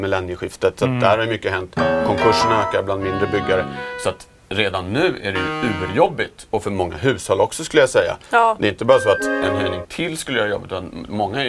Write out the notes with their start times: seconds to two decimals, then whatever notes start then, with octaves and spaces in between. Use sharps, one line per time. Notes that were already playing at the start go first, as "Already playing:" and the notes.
1.77 E2 A4 C#5 G6
2.18 G4 A#4 E5
2.41 B5
3.01 C#2 F#4 C#5
3.43 D#4
3.76 B4
5.34 D#3
8.89 C5 G6
9.19 C#4 G#4 C5 C#5 D#5